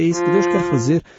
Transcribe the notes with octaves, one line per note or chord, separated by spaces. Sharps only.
F3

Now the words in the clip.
É isso que Deus quer fazer,